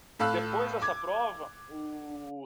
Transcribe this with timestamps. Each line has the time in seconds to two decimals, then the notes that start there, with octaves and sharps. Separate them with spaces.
0.19 A2 A4 F5 B5 E6 F#6
0.82 D6 G#6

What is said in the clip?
Depois dessa prova, o...